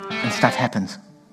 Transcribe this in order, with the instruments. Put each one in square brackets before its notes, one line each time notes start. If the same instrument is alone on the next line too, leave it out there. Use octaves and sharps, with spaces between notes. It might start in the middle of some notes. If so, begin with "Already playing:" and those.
Already playing: [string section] G3
[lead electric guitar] A3
G#3
A3
C4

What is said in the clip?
and stuff happens.